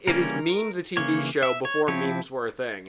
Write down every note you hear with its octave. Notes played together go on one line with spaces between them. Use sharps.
C#3 E3 G3 A#3 C#4 A#4
C#3 E3 A#3 C#5
E5
C#5
F3 C4 E4 C#5